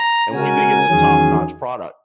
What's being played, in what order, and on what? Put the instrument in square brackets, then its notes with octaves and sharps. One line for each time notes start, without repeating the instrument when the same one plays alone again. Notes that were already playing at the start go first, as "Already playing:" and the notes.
Already playing: [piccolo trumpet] A#5
[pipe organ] C#3 G#3 C#4 F#4 A#4 [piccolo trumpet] G#5
[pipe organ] E2 D#3 F#3 C#4 G#4